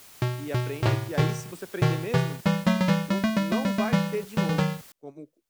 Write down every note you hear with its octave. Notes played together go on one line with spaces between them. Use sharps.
B2
B2
B2
A2 C3
B2 D#3
B2 D#3
C3 E3
E3 G3
F#3 A3
F#3
E3 G3
G3
A3
G3
A3
G3
A3
E3 G3
E3 G3
E3
D#3 F#3